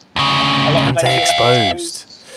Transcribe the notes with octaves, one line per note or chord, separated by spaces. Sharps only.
D2 C#3
D#5 F5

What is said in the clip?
you know, a lot of Kante players who are left exposed.